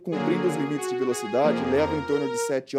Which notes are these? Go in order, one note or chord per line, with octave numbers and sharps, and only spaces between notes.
D3 F#3 A#3 G#4
F#4
G#4
F2 F3 A#3 G#4
A#4
A#4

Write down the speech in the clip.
cumprindo os limites de velocidade leva em torno de 7